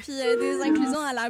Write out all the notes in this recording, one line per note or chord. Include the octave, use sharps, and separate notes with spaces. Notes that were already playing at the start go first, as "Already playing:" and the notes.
A#4
F#4
D#4
C4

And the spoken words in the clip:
puis des a inclusions à la.